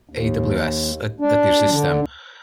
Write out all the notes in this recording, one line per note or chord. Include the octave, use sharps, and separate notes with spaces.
D#2
D4
D3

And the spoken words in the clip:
AWS ydy'r mm. system. Mm.